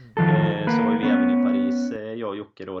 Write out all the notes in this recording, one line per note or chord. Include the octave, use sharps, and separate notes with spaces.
D#3 F3 A4
A#3 B4
B3 C#4